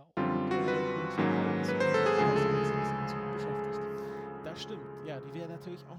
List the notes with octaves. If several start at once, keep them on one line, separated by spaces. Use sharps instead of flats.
F#2 D3 G3 C4 F4
F#4
B4
G#2 D#3 F#3 A#3 C#4
B4
C5
A4
G#4
D2 C#3 F3 G#3 G#4
A4